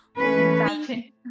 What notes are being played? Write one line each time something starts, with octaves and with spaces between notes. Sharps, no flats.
E3 A3 C#4 B4